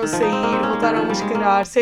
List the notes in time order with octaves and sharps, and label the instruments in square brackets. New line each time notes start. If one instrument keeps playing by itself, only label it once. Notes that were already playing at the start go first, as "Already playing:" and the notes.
[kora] D#3
F3
D#4
C4
A#3
C4
C#4
G#3
D#3
F3
G3
G#3
A#3